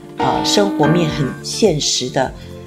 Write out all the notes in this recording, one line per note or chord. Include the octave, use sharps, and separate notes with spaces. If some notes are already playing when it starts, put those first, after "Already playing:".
D#4 A#4 F#5 A5
D#2 D4 G6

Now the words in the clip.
呃生活面很现实的